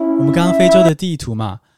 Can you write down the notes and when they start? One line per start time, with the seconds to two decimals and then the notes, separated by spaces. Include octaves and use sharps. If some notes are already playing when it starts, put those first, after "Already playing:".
Already playing: C#4 E4
0.27 E5
0.69 E4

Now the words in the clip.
我们刚刚非洲的地图嘛，